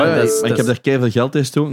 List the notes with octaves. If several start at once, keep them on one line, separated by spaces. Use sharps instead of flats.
D4 A4 B4 E5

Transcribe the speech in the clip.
Oh ja, dat is, maar ik dat heb is- daar keihard veel geld in gestoken.